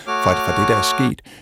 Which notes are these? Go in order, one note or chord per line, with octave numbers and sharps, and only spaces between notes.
A3 F#4 C#5 D6 F6